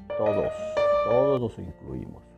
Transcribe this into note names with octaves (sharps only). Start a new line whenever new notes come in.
D5
D#5
D#5
D5
D5